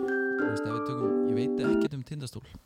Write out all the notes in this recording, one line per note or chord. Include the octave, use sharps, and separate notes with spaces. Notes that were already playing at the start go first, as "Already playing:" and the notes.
Already playing: C4 G4
G6
D4 A4 F6
D6
B3 D4 G4
A3 E4 G4 F6